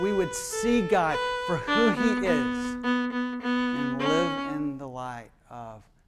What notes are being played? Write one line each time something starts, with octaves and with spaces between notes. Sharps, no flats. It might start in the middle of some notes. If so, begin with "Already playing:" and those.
Already playing: B4
A4
B4
D4
B3
B3
B3
B3
B3
C#4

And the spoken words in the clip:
we would see God for who He is and live in the light of